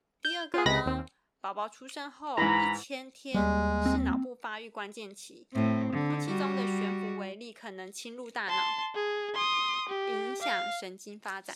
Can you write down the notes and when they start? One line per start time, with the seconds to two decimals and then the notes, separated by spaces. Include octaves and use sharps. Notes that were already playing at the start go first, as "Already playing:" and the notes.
0.25 G6
0.54 F4 G#4
0.66 C#2 C3 G#3 B5 A#6
0.86 D#2 C4
2.38 G#2 E3 A#5 B5
3.34 D#2 G3 G#3
3.86 C4
5.53 A2 C4
5.93 D3
6.28 G3 F#4
8.49 A5 C6
8.95 G#4
9.34 C6 D#6
9.89 G4
10.42 F5